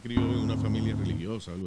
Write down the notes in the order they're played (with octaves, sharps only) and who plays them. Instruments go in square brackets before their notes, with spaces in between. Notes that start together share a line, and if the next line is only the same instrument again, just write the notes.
[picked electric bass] D2 G#2 C4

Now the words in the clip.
crió en una familia religiosa, algo